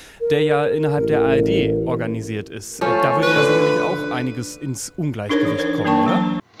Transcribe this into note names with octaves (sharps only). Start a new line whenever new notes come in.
A#4
A1
F3 A3 C#4
B4
D3
D4 D#4 G#4 A#4 C5 C#5
E3 C#5
A#4 C5
E3 A#3 D4 G5 A5 C#6
F#3 C5 A#5